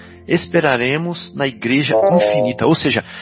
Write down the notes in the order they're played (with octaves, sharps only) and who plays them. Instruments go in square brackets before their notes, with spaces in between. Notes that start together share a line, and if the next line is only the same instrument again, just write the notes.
[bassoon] A2
G3
F3
G#2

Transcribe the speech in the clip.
esperaremos na igreja infinita. Ou seja,